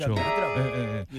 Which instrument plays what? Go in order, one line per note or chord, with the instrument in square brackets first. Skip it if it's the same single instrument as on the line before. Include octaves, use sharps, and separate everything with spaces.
[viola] G#4 D5 [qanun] E5 A#5